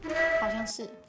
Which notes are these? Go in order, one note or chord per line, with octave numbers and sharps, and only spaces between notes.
E4
D#5
E5